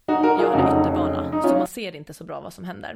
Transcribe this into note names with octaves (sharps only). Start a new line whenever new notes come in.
D#4 F#4
F#4 A#4
F4 G#4
F1 F2 C#3 F#3 D#4 F#4
D#4
C#4 F4